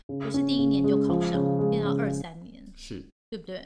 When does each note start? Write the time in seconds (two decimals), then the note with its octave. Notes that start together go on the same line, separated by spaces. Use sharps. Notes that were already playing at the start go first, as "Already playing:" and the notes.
0.09 C#3
0.34 C#4
0.59 C#3
0.84 G#3
1.09 F3
1.34 C#3
1.59 G#3
1.84 C#3